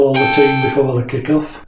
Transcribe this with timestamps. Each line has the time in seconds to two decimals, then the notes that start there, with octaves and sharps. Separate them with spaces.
0.14 A4 G5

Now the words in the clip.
all the team before the kick-off.